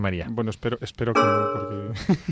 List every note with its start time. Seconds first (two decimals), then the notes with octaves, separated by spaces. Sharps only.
1.15 D4 G#4 A#4 C#5 C6 E6